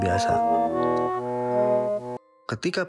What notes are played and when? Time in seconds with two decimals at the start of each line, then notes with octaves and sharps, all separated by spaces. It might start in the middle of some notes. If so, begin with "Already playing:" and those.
Already playing: A#3
0.10 B4
0.30 E2 G#4
0.50 G#4
0.70 B2 F#4
1.10 B2
1.50 G#3
1.90 B2